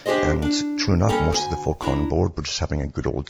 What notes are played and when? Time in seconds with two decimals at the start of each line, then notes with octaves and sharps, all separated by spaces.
0.06 D4 G4 G#4 C5 D#5
0.42 D4
1.09 G3 C#4 D#4 A4 A#5
1.32 D2 G#5
1.81 D4 E4 G#5 A#5